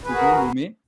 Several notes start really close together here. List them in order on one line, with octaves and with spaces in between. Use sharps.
B4 G#4 F#4 A#4